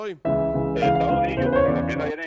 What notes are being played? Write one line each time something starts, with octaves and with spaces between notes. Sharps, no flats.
C#2 C#3 E3 E5
C#2 C#3 E3
C#2 C#3 E3 F5
F5
C#2 C#3 E3 F5
E2 C#3 E3 C5
B4
C5
C#5
E2 C#3 E3 D5
C#3